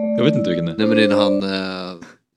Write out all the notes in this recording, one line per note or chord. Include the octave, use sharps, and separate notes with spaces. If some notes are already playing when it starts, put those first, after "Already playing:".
Already playing: A3 D5
E4
D4 C5
C5
D5